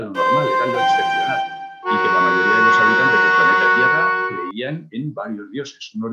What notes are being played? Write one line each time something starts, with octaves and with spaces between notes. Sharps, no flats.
C5
G5
F#4 A#4 C#6